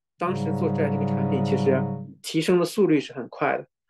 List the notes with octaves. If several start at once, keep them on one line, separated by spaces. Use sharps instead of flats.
G#2 C#3 F#3 G3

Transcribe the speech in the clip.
当时做出来这个产品，其实提升的速率是很快的，